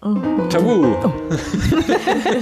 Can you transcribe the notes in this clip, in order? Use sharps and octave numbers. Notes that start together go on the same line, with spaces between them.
C4
E2 D#4
B4
D#3 A4
B4
E2 C5
D#3
G2
E3